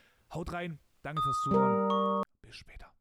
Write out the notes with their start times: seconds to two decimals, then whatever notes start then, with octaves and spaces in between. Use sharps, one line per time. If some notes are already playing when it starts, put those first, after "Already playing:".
1.17 D#6
1.51 G3 A#4
1.90 C#6